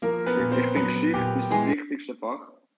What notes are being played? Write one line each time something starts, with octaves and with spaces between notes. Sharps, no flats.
F3 A#3 A#4
B3 B4
A#2
C4 C5
F#3 B3 B4
A#2 G4
E3 G#3 G#4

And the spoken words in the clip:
Geschichte. Ich finde, Geschichte ist das wichtigste Fach,